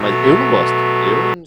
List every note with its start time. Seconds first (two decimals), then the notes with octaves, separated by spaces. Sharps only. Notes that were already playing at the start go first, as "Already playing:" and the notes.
Already playing: B2 F#3 A3
0.23 E4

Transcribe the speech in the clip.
Mas eu não gosto. Eu não.